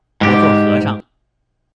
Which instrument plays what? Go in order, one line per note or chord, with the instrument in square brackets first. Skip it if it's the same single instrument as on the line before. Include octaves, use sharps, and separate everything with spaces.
[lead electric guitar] G#2 G4